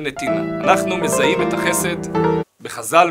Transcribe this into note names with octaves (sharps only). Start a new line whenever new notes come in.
F5
A2 E3 G3 E5
A2 E3 G3 D5
A2 E3 G3 A#4
C5
A#4
A2 E3 G3 F4
E2 E3 G3
E2 E3 G3 A4
A#4